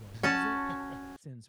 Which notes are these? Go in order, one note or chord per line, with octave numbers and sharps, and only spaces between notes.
C#4 F#4 A5